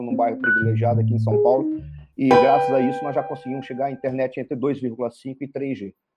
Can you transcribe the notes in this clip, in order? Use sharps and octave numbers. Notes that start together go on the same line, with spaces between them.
C4
F#6
A2
A2
G#4
D#4
D2
B4 G5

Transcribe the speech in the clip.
num bairro privilegiado aqui em São Paulo e graças a isso nós já conseguimos chegar à internet entre 2,5 e 3G.